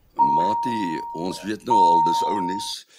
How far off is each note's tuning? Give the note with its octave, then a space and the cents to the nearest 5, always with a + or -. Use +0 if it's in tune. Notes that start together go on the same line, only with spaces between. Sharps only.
A#5 +5
A#5 -15